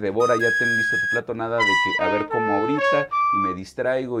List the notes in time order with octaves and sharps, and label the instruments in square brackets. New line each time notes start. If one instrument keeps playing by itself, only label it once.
[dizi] D#6
G#6
[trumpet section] B5
D#4
A4
C#5
D6